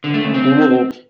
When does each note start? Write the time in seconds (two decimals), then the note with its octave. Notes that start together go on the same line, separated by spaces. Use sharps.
0.04 D3
0.14 A3
0.24 C#3
0.34 C4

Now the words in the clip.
Hubo,